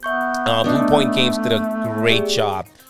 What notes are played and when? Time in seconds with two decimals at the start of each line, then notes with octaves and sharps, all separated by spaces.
0.03 B3 E5 C#6 G6
0.64 A3 B3 D4 D#4
2.09 G4 G#4 D5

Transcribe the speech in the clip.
uh, Bluepoint Games did a great job